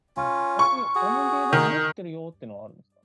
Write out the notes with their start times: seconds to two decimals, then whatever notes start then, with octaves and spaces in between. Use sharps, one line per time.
0.17 C#4 F4
0.59 C#6
0.95 F#4 G#4
1.53 D#3